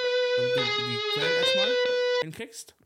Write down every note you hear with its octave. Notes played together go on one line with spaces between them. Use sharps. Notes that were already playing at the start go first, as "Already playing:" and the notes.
Already playing: B4
G#4
B4
C5
B4
B4